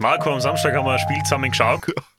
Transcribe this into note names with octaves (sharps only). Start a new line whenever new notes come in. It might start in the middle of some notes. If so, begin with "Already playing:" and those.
F5
D#3 D#5
G2 D#5
F5
D#3
G5
G2
G5
D#3 G#5
G#2
D#3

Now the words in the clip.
Marco, am Samstag haben wir ein Spiel zusammen geschaut,